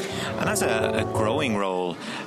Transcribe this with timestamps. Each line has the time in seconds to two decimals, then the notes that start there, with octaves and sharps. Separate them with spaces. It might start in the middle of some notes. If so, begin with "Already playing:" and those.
Already playing: F#3 G4
0.11 B1
0.28 A2
0.46 B1 G4
0.56 F#4
0.62 B1 G4
0.80 A2 A4
0.97 A1 F#4
1.15 A1
1.32 A2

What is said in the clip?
And as a, a growing role,